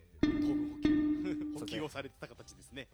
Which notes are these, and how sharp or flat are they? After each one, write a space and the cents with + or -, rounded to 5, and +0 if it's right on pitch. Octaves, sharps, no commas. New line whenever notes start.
D4 +15
D4 +40